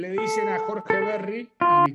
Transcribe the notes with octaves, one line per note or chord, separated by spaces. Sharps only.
A4
A4
A4
F4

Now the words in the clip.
le dicen a Jorge Berry, a mi